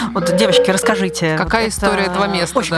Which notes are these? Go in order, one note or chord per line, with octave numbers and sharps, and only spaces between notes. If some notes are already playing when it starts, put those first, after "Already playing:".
Already playing: A#3
F#3 C5
C#5
C5
C#4 B4
F#3 A#4